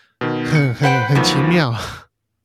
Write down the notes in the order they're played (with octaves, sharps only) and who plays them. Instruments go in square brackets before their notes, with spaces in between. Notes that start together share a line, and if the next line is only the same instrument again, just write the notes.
[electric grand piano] B2 D#3
C#7
[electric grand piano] B4 B5 [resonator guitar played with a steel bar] C5 F#5 G5
[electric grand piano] D2 D#3 F3 [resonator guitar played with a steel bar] F#3 B3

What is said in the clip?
很很很奇妙。